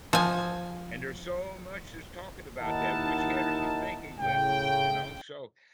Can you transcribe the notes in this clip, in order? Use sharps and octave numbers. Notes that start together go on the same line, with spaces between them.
F3 G#5
D#2 D#4 E4 A#4 F#5 A5
A2 C#3 G5